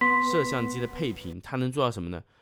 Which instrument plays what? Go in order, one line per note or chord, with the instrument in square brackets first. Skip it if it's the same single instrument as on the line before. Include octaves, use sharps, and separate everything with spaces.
[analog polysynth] B3 [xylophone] C6 B6